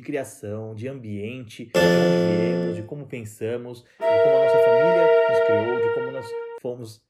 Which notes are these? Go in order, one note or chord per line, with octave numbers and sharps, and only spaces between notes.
F2 D4
A#4 E5